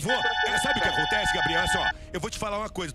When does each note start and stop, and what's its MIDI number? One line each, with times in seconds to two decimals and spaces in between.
0.09 1.91 78
0.09 1.91 80
0.09 1.91 81
0.09 1.91 90
0.09 1.91 93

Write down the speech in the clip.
vou sabe o que acontece, Gabriel? É assim, ó, eu vou te falar uma coisa,